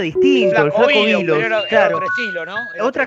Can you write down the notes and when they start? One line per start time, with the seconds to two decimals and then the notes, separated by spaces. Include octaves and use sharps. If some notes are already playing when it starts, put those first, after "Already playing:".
0.15 F#4
0.42 D5
0.79 D5
1.18 F4
1.58 F7
1.74 D5
1.94 C#6
2.08 F#6
2.56 G#6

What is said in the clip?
distinto, el flaco, Vilo, claro, otro estilo, ¿no? otra